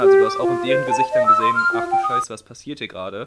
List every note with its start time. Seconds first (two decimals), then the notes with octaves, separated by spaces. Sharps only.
0.01 G4
0.25 D6
0.41 F4
0.67 C5
0.89 A5
1.12 D#5
1.25 E6
1.40 C6
1.55 F6
1.71 F4
1.92 G5
2.05 D#6